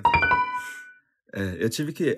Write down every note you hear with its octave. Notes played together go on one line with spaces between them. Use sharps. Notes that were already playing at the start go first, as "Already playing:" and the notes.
A#5
D7
F#6
B5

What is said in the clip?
vida. É, eu tive que.